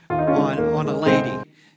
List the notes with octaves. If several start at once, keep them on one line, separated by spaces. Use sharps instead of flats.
D#2 F4
D#4
C#4 F4
D#3 G#3
D#2 A#3
D#3 G#3
C2 G#3 C4